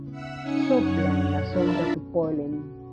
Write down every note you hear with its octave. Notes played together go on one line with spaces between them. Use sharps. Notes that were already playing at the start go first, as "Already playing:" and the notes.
E5 F#5 E6
C#4 D#4 G#5 D#6 C#7
F#2 C#5 F#5
D4 F4 A#4 E5 A5 B5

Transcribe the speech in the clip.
Sopla en la sombra tu polen,